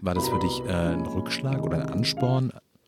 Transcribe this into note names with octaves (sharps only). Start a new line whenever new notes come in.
C2 B2 G3 B3 B5
A#5
B5
A#2 F3 G#3 C#4
C2 C3 D#3 G#3
C#3 F3 F5